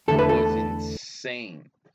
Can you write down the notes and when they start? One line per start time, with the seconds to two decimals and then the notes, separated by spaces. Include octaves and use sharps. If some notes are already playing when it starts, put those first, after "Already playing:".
0.08 E2 D3 A3 A4
0.19 B4
0.29 A4